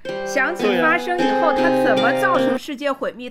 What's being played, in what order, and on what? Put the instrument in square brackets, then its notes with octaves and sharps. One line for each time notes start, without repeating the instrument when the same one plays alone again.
[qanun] G3 C5
B3 B4 G#5
C4 G#4 A4 C5
C3 D#4
D5 F5 A#5
A#3 C4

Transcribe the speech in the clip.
响指发生以后，它怎么造成世界毁灭？